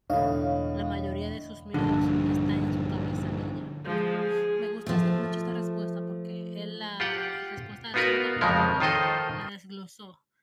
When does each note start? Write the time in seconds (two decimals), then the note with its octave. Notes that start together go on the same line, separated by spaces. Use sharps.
0.10 E1 A2 D3 C#5 D#5 F5
1.74 A#1 G2 D3
3.85 F3 G#3
4.18 G#4
4.86 F3 A3
7.00 F4 G4 F#5 G5
7.94 B3 D#4 F4 F#4 A#4 B4
8.41 F2 C#3 F3 G#3 C#4 A#4
8.80 D#3 F4 A4 C5 D#5